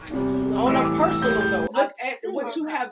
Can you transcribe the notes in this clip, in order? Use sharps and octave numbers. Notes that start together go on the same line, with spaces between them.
E2 C3 G3
A2 E3 G3 E6
D6
E6
A2 G3 G6
G6